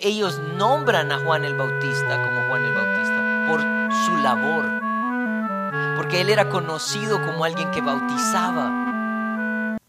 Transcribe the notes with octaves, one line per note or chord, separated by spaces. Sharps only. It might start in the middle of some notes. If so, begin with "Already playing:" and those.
C#3 G4
A4
B4
B4
B2
B2
C#3
G3
A3
C#5
B4
A3 C#5
B3
B4
A3
A4
G3
D3 C#4
C#4
C#3
B3
B3
C#3 C#4
D3 C#4
E3
F#3 G4
B3
G4
B3
A4
A3
B3 G4
B3
A3
B4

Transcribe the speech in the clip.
ellos nombran a Juan el Bautista como Juan el Bautista por su labor, porque él era conocido como alguien que bautizaba.